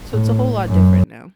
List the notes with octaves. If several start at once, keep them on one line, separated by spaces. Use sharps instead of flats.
A2
F#2